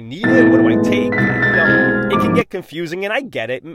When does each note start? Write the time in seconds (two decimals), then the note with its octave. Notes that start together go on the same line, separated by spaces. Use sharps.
0.23 B1 A2 E3 A3 C4 A6
0.70 G#2 G#3 B3
1.12 B6
1.18 C2 B2 G#3 A6
1.30 A6
1.42 A6
1.53 G#6
1.65 C2 C3 G#3 C4 F6
2.13 G#1 G#2 F3 D6